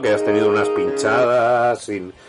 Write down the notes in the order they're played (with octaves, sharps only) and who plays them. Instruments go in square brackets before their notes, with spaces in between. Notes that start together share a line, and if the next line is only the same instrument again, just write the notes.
[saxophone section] D#3 A#3 D#4 [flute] G#4
[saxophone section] C#3 G#3 C#4